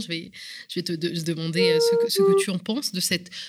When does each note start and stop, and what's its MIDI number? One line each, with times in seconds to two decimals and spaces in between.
1.57 2.04 70
2.16 2.39 67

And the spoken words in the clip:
Je vais, te, demander euh, ce que, tu en penses de cette